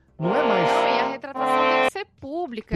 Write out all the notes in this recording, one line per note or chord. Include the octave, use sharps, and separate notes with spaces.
C3 F3 A#3 D4
D3 A3 C4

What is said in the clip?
Não é mais. Não, e a retratação tem que ser pública, pública.